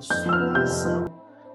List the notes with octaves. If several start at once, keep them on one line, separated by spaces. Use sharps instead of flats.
F2 G6
F3 E6
F6
B3
C3 G6
F2
F3